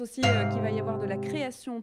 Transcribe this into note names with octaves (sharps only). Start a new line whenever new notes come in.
G#2 C3 F5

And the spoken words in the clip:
aussi qu'il va y avoir de la création